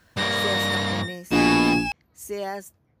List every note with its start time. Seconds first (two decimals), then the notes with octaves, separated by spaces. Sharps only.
0.17 G2 A#3 A#6
1.32 A#1 B2 G#5 E7